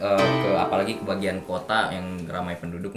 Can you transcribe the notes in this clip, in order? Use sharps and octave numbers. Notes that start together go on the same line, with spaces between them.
C3 D#4 E4 A4 G5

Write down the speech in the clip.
eh, ke apalagi ke bagian kota yang ramai penduduk